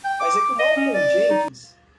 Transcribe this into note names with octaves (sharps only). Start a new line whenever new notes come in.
G5
D6
D#5
C#4
D5
D#4